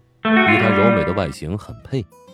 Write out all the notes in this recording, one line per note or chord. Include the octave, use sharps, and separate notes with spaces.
A3
F#4
F4
G3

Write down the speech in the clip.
与她柔美的外形很配，